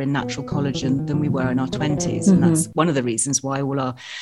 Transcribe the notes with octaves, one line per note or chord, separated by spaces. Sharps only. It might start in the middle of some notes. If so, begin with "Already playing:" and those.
A#2 B3
B3
A#2 F#3
E3
A2 D#3
D#3
A2 F3
B2
G#3
B2 G3
F#3
F3
A2 E3
A2